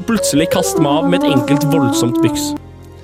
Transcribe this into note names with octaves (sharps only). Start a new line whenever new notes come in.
C#5
C#5
B4
G4
E4
D4
C#4
C#4
D4
C#4
D4
C#4
D4
C#4
E4
E4
D4